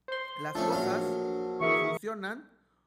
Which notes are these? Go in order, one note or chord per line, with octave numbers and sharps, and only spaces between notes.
C5 C6
F3 A3 C#4 D4 A4
A#1 F#3 F5
E3 G#4 A#4 E5 C#6